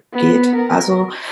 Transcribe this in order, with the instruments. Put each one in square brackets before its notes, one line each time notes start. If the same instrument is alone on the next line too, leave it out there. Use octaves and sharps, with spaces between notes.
[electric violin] B3
A#4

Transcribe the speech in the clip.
geht. Also